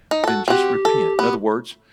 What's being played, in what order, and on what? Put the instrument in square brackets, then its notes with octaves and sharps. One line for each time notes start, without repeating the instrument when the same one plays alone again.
[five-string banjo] D#4
F#4 A4
[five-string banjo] C4 F#4 [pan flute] G4
[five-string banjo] A4
B3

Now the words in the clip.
Then just repent. In other words,